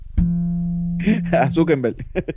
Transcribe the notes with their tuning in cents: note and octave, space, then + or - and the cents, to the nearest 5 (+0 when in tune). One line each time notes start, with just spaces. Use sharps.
F3 -25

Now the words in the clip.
A Zuckerberg.